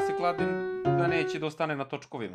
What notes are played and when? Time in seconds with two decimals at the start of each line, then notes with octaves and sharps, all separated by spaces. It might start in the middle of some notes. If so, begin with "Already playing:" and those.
Already playing: G4
0.38 F#3 F#4
0.85 C#3 F4
1.08 F#4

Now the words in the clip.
se kladim da neće da ostane na točkovima.